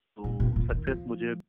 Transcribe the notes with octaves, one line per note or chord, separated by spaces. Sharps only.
A#2
A#2
A#2
D#3
F3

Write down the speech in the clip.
सक्सेस मुझे